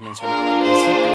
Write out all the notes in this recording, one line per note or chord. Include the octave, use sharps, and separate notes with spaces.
A#3 D4 F4 G#4 A#4
C5